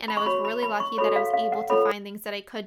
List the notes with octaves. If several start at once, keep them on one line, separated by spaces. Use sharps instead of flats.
B5
C#6
F#4 C#5 B5
B5
B5
C#6
F#4 A4 C#5 B5
F5
F5
F#5
F4 A4 C#5 B5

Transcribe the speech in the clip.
And I was really lucky that I was able to find things that I could